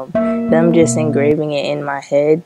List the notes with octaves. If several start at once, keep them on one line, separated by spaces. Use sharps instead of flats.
A#3 E5
A#3
B2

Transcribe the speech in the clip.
um, them just engraving it in my head.